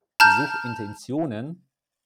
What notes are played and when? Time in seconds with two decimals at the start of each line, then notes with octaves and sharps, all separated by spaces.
0.20 A5 A#5 F6 G6